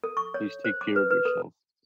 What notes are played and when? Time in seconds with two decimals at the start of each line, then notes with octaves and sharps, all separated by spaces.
0.04 A4
0.17 C#6
0.34 C#5
0.64 C5
0.81 D6
0.96 B4
1.11 B4
1.25 A4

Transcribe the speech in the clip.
please take care of yourself.